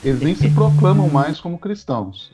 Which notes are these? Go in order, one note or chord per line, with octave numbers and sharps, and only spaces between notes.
D4
D3
D3
D4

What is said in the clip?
Eles nem se proclamam mais como cristãos.